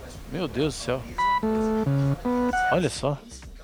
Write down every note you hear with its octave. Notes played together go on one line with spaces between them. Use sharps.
B5
A3
C#3
B3
F#5